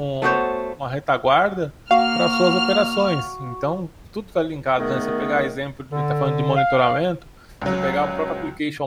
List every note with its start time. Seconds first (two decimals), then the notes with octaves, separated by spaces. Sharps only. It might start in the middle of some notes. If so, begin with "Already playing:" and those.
0.22 A3 B3 F#4 C5 C#5
1.91 A#3 F#4 F5 F6
4.79 D#3 A3 B3 G#4 A#4
5.92 D3
6.57 F5
7.62 C#2 F#3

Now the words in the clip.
um, uma retaguarda para suas operações. Então, tudo está linkado. Né? Você pegar exemplo, a gente está falando de monitoramento, você pegar o próprio Application